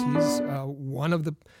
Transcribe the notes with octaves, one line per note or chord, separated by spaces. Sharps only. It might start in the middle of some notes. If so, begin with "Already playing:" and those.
Already playing: B3
D4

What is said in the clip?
he's uh, one of the